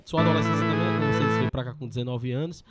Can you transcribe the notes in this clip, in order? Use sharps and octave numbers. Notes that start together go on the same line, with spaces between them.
A2 E3 D4
E4
D4
E4
G#4
A4
B4
A4